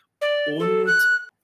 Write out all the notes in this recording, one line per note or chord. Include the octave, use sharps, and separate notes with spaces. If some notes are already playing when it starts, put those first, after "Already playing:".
D5
A4
F#6